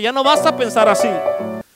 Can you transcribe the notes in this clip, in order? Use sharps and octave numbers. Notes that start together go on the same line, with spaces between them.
E5
B2 F#3 D5
D5
C#5 E5
D5 F#5
C#5
D5
A2 F#3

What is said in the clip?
Ya no vas a pensar así.